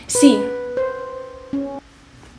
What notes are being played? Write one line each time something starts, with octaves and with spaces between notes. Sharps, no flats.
B4
C5
C#4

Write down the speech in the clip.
Sí.